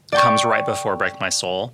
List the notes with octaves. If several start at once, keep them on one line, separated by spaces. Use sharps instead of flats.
D5 G5 C#6